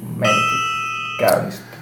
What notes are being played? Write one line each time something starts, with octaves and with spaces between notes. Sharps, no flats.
D#6 E6 B6 D#7 E7 G7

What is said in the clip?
meininki käynnistyy.